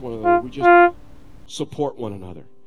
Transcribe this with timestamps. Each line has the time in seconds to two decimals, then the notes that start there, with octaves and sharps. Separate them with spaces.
0.25 F4
0.63 F4